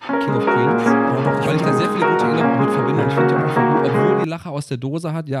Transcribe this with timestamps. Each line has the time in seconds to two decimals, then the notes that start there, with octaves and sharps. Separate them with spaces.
0.09 C#4 A#4
0.28 G#3
0.47 F#4 A#4
0.67 A#2
0.86 A#3 C#4 G#4
1.05 C#3
1.25 G#3 C#4 A#4
1.44 D#3
1.63 G#3 D#4
1.82 G#3
2.02 F#4 A#4
2.21 A#2
2.40 A#3 C#4
2.59 G#3
2.78 F#4 A#4
2.98 C#3
3.17 A#3 F#4 A#4
3.36 D#3
3.56 A#3 F#4 A#4
3.74 C#3
3.94 G#3 F#4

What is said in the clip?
King of Queens. Ja, doch, ich weil ich da die sehr gut. viele gute Erinnerungen auch mit verbinde Ja. und ich finde die auch einfach gut, obwohl die Lache aus der Dose hat, ja,